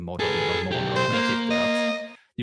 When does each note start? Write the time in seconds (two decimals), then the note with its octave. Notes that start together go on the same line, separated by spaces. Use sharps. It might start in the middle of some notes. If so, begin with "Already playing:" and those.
0.20 G#4 A4 B4
0.71 B1 G4
0.96 C5
1.13 A#3
1.51 D#5